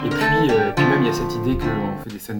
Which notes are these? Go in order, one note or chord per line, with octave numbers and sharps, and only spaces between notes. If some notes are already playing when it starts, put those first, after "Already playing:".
Already playing: D3 C4
A#4
A3 A4
G3 G4
D3 F3 A3 C4 F4
D3 A3 C4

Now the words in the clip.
Et puis, euh, et puis même, il y a cette idée qu'on fait des scènes